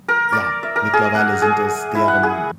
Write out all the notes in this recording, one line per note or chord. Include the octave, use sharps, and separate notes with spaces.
A#4
D5
E5
A#4
G#4
F#5
G#4
E4
F#5
G#4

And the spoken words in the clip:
ja, mittlerweile sind es deren